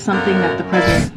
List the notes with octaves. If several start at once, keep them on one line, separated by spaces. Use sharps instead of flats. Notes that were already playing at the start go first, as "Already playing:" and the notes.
F#2 D3 A#3 B3 A#4
A#3 E4 D5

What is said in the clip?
something that the president